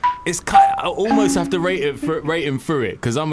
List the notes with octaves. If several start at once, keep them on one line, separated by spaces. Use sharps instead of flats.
B5
G5
C#4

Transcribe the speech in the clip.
it's kind I almost have to rate it for, rate him through it because I'm